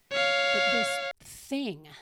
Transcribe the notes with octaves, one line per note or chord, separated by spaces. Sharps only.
C#5 F5